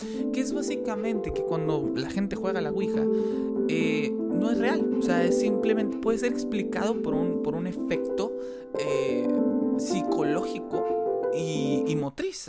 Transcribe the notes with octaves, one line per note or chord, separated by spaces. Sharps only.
A3
C4
B3 D4
E4 G4
G4 B4
B4
A4
G4
F4 A4
G4 B4
F4 A4
E4 G4
C4 E4
A3
G3
G3
A3
A3
A3
G3
A3
A3 C4
G3 B3
A3 C4
E4
B3 D4
G3
A3
G3 B3
A3 C4
B3 D4
G4 B4
G4 B4
F4 A4
E4 G4
C4 E4
G3
B3 D4
A3
A3
G3 B3
D4
A3 C4
C4 E4
G4 B4
G4 B4
A4 C5
C5
G4 B4
B3 D4
B3 D4
A3 C4
A3 C4
A3 C4
B3 D4
D4 F4
E4 G4
F4 A4
F4 A4
F4 A4
G4 B4
G4 B4
G4 B4
A3 C4
D4
A3 C4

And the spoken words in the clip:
Que es básicamente que cuando la gente juega la Ouija, eh, no es real. O sea, es simplemente puede ser explicado por un, por un efecto eh, psicológico y, motriz